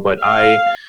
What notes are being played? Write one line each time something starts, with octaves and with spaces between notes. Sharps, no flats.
F5